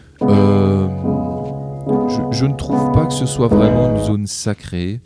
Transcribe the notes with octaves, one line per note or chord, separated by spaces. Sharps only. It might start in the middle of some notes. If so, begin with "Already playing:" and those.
C#3 G#3 B3
C#3 G#3 B3
C#3 G#3 B3
C#3 G#3 B3
G#1 G#2 G#3 D#4 B4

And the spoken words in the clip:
Euh, je, ne trouve pas que ce soit vraiment une zone sacrée.